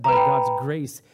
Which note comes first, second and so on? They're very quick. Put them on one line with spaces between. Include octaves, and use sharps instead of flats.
A#5 B4 B5 G5